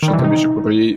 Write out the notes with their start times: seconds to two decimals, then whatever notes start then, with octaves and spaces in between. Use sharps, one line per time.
0.03 D#3
0.08 G3
0.13 E3
0.19 C3
0.24 D#4